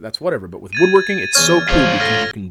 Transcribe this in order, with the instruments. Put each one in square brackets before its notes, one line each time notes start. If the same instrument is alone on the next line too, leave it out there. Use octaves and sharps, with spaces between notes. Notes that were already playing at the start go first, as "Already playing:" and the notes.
[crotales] G#6 A6 D#7
[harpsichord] E2 C#4 C#5 [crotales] F6 G#6
[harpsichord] E2 F3 [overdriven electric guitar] F4 C#5
[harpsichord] A2 [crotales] F6 A#6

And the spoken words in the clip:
that's whatever. But with woodworking, it's so cool because you can